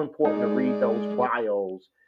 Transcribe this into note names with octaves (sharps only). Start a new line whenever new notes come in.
G#3 D#4 G#4 D5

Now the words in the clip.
important to read those bios.